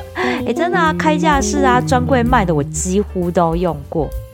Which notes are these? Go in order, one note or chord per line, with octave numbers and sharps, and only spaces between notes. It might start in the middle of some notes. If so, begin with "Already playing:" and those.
B3
B3
F4
F3
F3
F3
F#4
G#3
F#4
D#3
F2
A#3
D#3